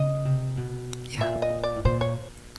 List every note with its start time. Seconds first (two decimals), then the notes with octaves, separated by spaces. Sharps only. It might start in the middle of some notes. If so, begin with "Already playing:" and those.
Already playing: C#3 D#5
0.25 C3
0.57 B2
1.17 A2
1.21 A#2 E5
1.42 D#5
1.63 D5
1.76 A2
1.85 A#2 C5
2.01 C#5